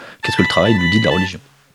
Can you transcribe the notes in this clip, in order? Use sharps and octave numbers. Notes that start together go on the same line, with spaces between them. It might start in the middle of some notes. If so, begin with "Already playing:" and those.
A5
B5
B5
A5
B5
A5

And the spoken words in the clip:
qu'est-ce que le travail nous dit de la religion